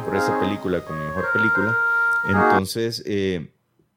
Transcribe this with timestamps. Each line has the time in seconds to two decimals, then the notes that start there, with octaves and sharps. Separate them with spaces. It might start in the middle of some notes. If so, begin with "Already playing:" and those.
Already playing: C4 D#4 G#4
0.14 F5
0.22 D#5
0.32 C#5
0.40 D#5
0.87 C#5
1.16 C5
1.23 A#4
1.54 C5
1.60 A#4
2.24 A#4
2.33 A#3 D#4 F#4 G#4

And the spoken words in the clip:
por esa película como mejor película. Entonces, eh,